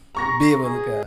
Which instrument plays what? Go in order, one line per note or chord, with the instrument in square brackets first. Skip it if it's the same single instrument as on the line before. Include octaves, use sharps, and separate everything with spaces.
[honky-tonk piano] A#5 C#6 A#6
[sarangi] G#4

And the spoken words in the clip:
bêbado, cara.